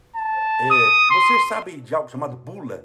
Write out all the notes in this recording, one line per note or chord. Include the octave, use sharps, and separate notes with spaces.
A5
D#6
C6